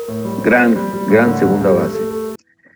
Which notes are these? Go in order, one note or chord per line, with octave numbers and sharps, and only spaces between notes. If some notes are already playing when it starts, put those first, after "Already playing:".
Already playing: A#4
A2
G3
C4
C4
G3
G3
A2
A#4
D3 A4
G2 G4
G2 G4
A3 A4
A3
A3